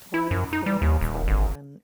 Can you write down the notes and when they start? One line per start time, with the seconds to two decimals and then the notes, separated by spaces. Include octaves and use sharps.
0.14 E4
0.31 F#2
0.53 D#4
0.66 G3
0.82 D#2
1.01 D#1
1.28 G#1